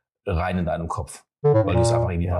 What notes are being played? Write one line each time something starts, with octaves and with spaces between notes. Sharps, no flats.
D3
A2
G2
A#2